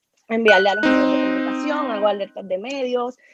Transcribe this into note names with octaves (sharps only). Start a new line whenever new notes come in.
F#6
C4 D#4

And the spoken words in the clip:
enviarle a los medios de comunicación, hago alertas de medios,